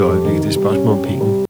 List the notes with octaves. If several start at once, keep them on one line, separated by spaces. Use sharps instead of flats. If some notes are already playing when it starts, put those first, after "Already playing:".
Already playing: G4
F2
D#3
C3
G3
C#4
G4
C3
G3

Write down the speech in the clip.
øjeblikket. Det er et spørgsmål om penge.